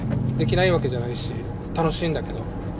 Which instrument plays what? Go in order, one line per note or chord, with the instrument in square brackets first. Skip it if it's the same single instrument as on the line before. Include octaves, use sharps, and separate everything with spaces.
[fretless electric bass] G#2 C3 A3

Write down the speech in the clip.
い。できないわけじゃないし楽しいんだけど。